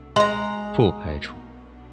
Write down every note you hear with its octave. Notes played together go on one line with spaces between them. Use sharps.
G#3 A#5